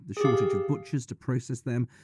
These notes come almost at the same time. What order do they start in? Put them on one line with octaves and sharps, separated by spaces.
G#4 G4 F5